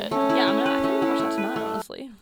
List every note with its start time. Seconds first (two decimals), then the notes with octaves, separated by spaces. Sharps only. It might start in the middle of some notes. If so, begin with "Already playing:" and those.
0.11 A3 C#4
0.30 E4
0.48 A3
0.66 B4
0.84 A3
1.02 E4
1.19 A3
1.38 B4
1.56 A3